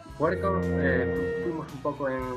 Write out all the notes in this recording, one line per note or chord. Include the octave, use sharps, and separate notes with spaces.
F2 A#4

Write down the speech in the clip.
Puercos, eh, fu- fuimos un poco en,